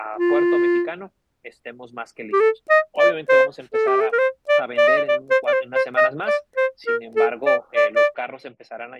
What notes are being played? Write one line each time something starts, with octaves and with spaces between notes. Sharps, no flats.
F4
G4
A4
D#5
D5
C5
A4
G4
A4
A#4
C5
D5
D5
D#5
D5
D5
C5
D5
C5
C5
D#5
D5
C5
A#4
A4
D5
D5
D5